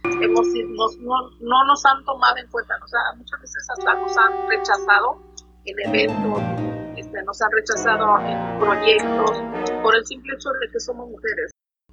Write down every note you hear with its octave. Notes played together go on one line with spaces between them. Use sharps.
F4
F#4 G4
D2 C4 D#4 C#5 E5 G5
D#3 G#3 C4 A5
G2 A#2 F3 G4
D#4
G#2 E3 D#4 F#4
F2 A#2
F#2 D#4 G#4
E2 E3 G3 A#3
F#3 B3 D#4 A4 A#4